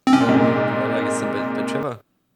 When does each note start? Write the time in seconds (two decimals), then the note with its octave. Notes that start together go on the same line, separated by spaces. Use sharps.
0.07 C4
0.13 C3 C#4
0.21 A#2
0.29 G#2
0.37 A#2